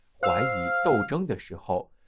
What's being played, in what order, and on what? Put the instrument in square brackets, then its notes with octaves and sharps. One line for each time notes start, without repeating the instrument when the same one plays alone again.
[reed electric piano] C5 E6 [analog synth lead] F5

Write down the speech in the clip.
怀疑、斗争的时候，